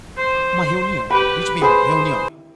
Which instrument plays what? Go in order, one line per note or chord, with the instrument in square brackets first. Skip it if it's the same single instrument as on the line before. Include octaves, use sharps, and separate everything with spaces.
[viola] C5
[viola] G4 B4 [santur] B5
[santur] G#4 B4 [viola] C5